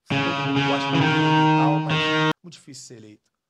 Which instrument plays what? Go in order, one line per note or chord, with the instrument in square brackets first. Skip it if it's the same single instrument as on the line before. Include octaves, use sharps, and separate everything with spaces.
[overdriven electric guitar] C#3
C#3
E3
D#3
D#3